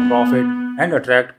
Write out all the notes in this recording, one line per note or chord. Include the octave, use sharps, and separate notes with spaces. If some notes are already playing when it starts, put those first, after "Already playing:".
Already playing: B3